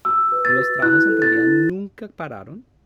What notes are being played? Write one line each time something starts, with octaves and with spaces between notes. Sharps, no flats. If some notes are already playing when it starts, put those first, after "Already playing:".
F#4 E6
B4
A6
F#4
E4 F#6
A4
A6
E4